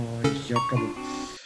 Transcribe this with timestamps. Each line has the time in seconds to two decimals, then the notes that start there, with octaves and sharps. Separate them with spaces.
0.24 C#3 C#4 A4
0.56 A#5 C#6
0.77 D4 F4
0.96 C4 D4 F#4